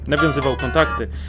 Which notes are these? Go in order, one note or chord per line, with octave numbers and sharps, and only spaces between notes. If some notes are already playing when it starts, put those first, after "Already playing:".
E4 D5 F5
B4 G#5 C6
F4 F#4
A#3 C#4 D5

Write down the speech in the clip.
Nawiązywał kontakty.